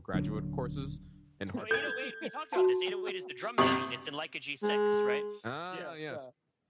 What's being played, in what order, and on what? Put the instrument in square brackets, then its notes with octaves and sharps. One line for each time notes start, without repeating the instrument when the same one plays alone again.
[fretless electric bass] D#1 D3 F#3 D4
[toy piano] A4 [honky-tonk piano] G6 G#6
[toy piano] F#4 A5
[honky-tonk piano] G1 C3 F#7 [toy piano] G4 D#6
[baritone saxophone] G#3